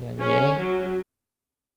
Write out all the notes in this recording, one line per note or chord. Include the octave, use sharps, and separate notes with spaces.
C#4
F#3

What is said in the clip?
cho dễ.